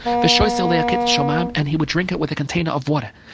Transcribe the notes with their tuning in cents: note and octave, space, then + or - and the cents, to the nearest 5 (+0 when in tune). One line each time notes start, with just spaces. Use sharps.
A#3 +45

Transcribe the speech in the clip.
V'shoisel le'akit shomam, and he would drink it with a container of water.